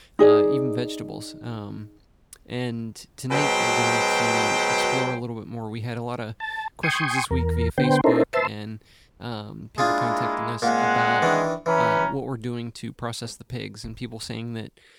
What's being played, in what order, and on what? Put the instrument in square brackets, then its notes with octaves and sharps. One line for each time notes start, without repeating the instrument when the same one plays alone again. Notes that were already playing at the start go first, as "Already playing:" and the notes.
[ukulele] D#4 G#4 D5
[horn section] B2 F#3 G#3 B4 C5 G5
[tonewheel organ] A5
G5 G#5 C6 C#6 D#6
E2 A#4
D3 B3 C5 G5
C#4 D#4 E4 A4 A#4 C5
B4 C5 E5 A5 C6 E6
[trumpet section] G#3 A#3 E4 [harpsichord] D4 F4 G#4
[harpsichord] A#2 A#3 [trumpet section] G#3 C4 F#5
[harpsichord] D#3 E3 D4
[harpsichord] E3 [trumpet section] C#4 B4 A#5